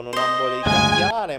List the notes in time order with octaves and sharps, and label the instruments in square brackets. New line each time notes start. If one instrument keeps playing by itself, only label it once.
[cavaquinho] C5 D#5
[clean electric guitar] D2 G2 G#3 [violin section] G#5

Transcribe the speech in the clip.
non hanno voglia di cambiare,